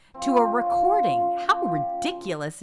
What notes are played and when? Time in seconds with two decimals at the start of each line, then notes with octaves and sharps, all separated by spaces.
0.14 F3 C4
0.28 C4
0.40 C#3 C#4
0.54 F4
0.66 F3 F4
0.83 F4
0.92 C#3
0.99 F4
1.16 F3 F4
1.42 C#3 F4
1.68 F3 G4
1.93 C#3